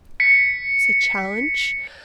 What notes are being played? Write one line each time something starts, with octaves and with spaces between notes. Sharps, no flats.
B6 C#7